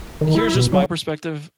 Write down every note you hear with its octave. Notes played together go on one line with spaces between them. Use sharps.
D#3
E4
B2
F#3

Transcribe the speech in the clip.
here's just my perspective,